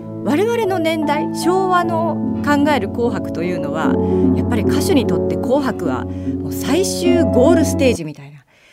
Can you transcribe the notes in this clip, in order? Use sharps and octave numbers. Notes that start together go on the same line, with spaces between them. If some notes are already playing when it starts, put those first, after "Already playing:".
Already playing: A2 E3
A2
A2 E5
E3 A5
E3 F#5
A2
F#2
F#2
C#3 E5
F#3 C#5
F#2 A4
F#4
F#2
E4
C#3 F#4
F#3 F#4
F#2
F#2
C#3
F#3
F#2 E5
E5
F#2
E4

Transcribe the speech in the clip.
我々の年代昭和の考える「紅白」というのはやっぱり歌手にとって「紅白」はもう最終ゴールステージみたいな。